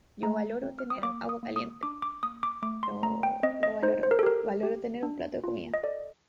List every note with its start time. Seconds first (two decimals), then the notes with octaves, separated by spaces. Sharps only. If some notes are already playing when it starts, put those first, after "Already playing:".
0.23 A3 A#5
0.63 C4
0.79 F6
0.90 D#6
1.03 A#3 D6
1.29 D#6
1.43 A#3
1.56 D#6
1.83 D4 D6
2.02 D6
2.23 A#3 D#6
2.43 D6
2.62 A3 D6
2.83 C6
3.03 A3 A#5
3.23 G5
3.43 C4 D#5
3.63 D#5
3.83 D#4 C5
4.03 C5
4.11 A#4
4.19 A4
4.23 G4 A#4
4.63 G4
5.03 D4
5.44 F4
5.74 D#5
5.83 A4 D5